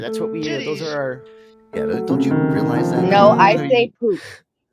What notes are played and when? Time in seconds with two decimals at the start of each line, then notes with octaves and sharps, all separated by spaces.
0.06 A3
1.73 A3
1.93 F#3
2.10 C3
2.15 C#3
2.31 D#3
2.35 C#3
2.56 D#3
2.77 F3
2.97 F#3
3.19 A#3
3.40 F4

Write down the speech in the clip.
That's what we. Uh, those are our. Yeah, don't- don't you realize that? No, man? I How say you- poop.